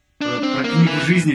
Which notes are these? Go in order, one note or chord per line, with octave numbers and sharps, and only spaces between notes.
D4
C4
A#3
E3